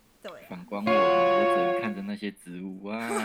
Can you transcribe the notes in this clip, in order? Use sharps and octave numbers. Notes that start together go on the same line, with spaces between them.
F4 F#4 C#5